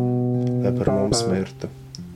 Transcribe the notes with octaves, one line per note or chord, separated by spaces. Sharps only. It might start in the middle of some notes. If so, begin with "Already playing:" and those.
Already playing: B2
C3
A#2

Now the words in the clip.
lai par mums mirtu,